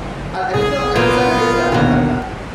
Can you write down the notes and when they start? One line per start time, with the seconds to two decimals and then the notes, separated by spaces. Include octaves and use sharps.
0.54 C2 G#4
0.95 A#2 F#3 B3 F4 B4
1.72 D#2 B2 D3 F#3 F#4